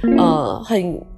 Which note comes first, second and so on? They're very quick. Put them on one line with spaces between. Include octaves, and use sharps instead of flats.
A#3 F4 C#4 E4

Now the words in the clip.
呃很。